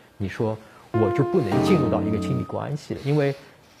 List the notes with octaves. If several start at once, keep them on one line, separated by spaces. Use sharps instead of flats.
F4
F#2 C#3 A3 D#4 G4 G5
D#6